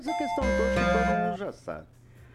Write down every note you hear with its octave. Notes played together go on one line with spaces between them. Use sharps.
F5 A5
C2 G3 C5 C7
F3